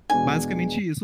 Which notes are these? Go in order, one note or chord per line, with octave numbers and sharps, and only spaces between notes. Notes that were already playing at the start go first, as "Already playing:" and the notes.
E2 B2 G#3 B3 D4 G#5